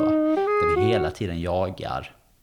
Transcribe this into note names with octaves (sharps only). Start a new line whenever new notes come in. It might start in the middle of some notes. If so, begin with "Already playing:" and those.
Already playing: D#4
G4
G#4
F#4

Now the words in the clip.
Va? Där vi hela tiden jagar